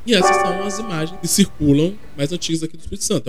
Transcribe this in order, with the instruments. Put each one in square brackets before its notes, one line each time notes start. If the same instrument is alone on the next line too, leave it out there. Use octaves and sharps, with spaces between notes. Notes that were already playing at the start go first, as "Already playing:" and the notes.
[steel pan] F#4 G4 D5